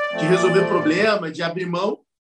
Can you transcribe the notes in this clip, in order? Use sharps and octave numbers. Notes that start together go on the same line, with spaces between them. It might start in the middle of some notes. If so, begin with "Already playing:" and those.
Already playing: D5
F3 A3 C4
A#2 D5
F3 A3 C4
A#2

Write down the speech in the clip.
de resolver problema, de abrir mão,